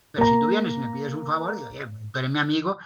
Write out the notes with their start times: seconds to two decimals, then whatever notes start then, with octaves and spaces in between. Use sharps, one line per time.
0.18 A#3 A#5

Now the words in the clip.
Pero si tú vienes y me pides un favor, digo, oye, tú eres mi amigo